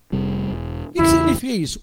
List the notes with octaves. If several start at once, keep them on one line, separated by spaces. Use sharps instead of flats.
F1 C3 G3
E1
E2 C#3 E3 E4